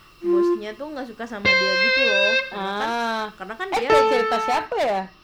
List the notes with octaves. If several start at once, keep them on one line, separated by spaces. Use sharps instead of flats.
F4
C5
A4